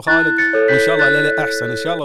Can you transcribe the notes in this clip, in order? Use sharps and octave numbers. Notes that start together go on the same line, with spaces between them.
E4 F#6 A6
A6 C#7
A4 C#5
G6 B6
E4 F#6 A6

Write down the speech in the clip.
خالد وإن شاء الله ليلة أحسن. إن شاء الله